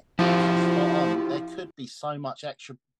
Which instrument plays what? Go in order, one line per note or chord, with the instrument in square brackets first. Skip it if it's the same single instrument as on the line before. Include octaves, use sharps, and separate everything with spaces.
[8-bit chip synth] F3 [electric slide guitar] E4 F4 G4